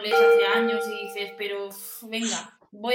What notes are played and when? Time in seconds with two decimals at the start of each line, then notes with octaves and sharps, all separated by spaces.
0.11 A#4 G5 F6